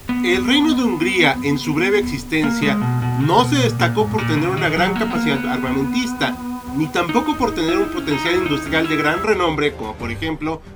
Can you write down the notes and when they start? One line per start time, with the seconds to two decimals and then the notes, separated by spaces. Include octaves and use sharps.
0.09 B3
2.44 A#3
2.62 G#3
2.81 B2
3.02 B2
3.21 C#3
3.40 B2
3.60 A#2
3.79 A#2
3.98 G#2
4.18 A#2
4.37 C#3
4.57 D#3
4.77 F#3
4.96 A#3
5.10 B3
5.15 A#3
5.35 B3
7.09 D#4
7.69 E4
7.83 D#4
7.97 C#4
8.11 D#4
8.26 E4
8.46 D#4
8.66 C#4
8.84 E4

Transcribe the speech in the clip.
El reino de Hungría en su breve existencia no se destacó por tener una gran capacidad armamentista, ni tampoco por tener un potencial industrial de gran renombre como por ejemplo